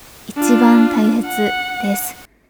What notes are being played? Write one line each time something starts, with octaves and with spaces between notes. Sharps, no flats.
D4 F4
F#5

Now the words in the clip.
一番大切です。